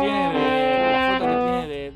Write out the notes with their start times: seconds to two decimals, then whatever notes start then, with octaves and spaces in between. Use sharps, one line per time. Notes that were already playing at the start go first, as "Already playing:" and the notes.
Already playing: C#4
0.31 D3 G3 C4
0.75 A2 F3 G#3
1.19 A2 E3 G3 B3